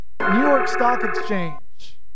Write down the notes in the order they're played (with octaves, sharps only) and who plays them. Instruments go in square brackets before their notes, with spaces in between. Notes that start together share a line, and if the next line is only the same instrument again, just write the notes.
[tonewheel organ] F#4 G#4 A4 [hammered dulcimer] F5 F#5 C6